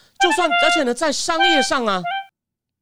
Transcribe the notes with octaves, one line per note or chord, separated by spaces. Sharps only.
G5
A5
F5
F5
G5
F5
G5